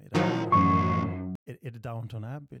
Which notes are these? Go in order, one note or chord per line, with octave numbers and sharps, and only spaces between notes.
D#3 F3 F#3 E4 A#5
F#2 A2 E3 C#6